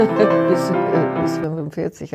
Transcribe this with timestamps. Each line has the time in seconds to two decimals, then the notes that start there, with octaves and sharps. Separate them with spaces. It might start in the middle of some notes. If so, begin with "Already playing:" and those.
Already playing: C3 A4
0.09 E3
0.16 C5
0.23 D5
0.30 E3 C5
0.45 C5
0.52 C3
0.73 G3 F4
0.95 C3
1.16 E3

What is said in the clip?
bis, äh, bis 45.